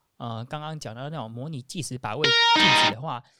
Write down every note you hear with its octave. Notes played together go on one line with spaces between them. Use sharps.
A#4
G3 D#4